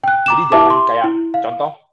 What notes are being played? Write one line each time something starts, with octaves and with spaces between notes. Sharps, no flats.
G5 F#6
A#5 D6 E7
E4 G4 E5 A5 D6
C6
E4
F5